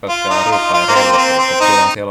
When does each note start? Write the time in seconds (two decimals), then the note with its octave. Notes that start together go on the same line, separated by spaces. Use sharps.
0.08 F4
0.30 D#4
0.52 F4
0.74 F4
0.89 A#3
0.95 C4
1.12 A#3
1.17 C4
1.39 C4
1.61 D#4